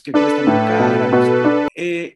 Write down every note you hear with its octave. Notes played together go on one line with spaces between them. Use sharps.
D4 A4 B4
A2
B2
B2
D4